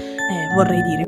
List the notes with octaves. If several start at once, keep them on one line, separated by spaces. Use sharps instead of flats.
A5 A6
A1 D2 A#2 F#5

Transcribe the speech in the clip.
eh, vorrei dire.